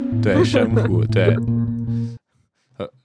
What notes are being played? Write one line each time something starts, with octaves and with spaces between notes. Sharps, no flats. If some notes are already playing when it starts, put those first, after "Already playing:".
Already playing: B3 C#4
A2
A2
A2
A2
A2
A2
A#2
A#2
A#2
A#2